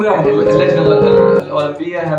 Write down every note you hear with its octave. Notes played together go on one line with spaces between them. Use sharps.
G3
C#4 G#4
G3
C5
C#3 C#5
C#4
C#3 G#4
G3 A#4
A#4
F3 C5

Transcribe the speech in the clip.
رياضة. بالكويت. اللجنة ال- ال- الأولمبية